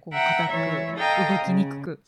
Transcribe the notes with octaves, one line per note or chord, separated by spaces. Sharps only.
E5 F#5 G5 A#5
E3 C#5 E5
A4 D#5 F5 G5 A#5
C#3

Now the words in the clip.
こう、硬く、動きにくく。